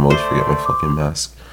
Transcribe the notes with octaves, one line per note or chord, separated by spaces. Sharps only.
A3 C5 D5
D6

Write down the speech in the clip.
I always forget my fucking mask.